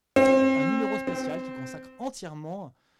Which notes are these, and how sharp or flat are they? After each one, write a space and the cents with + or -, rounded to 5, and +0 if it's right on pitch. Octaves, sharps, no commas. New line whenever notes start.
C4 +30
C4 -15